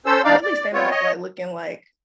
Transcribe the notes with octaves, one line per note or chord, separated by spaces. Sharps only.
C#4 A4 C5 E6
E2 D4 D#4 D5 F5
D5
B3 C4 F4 C#5
C#5 D#5